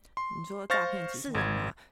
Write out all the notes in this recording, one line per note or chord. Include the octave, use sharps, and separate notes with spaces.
C6
C5 F5 C#6 F6 A6 A#6
G#1 G#6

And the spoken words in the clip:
你说诈骗集团吗？